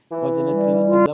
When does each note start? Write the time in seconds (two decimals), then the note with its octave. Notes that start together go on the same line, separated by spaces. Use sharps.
0.12 E3
0.49 G3
0.87 F4